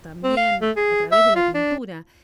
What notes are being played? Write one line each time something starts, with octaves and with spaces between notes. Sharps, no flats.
C4
F5
A3
G#4
E5
F4
D4